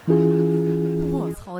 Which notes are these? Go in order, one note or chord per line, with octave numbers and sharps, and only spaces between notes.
E3 C#4 E4 F4 G#4